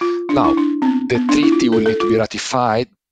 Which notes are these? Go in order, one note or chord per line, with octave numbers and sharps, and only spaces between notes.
F4
D4
E4
D4
C4
B3
B3
D4
E4
F4
A4
A4
F4